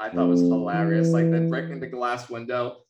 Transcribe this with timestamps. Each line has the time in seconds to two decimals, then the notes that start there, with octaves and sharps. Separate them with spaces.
0.14 F2
0.74 E3